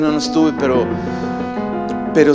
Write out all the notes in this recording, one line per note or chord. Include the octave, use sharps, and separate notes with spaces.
B3
B3
B3
F#2
F3
F3
B3
B3
B3
G#3
F4
B3
G#3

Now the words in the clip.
no estuve, pero, pero